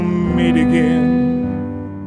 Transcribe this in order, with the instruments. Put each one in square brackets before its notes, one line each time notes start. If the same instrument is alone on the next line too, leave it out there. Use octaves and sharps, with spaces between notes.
[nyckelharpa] B3